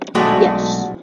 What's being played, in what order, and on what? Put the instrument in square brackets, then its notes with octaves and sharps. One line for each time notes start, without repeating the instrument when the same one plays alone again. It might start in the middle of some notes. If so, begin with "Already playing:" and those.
[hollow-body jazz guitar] B1 G#3 A3 F#4 D5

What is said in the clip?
Yes.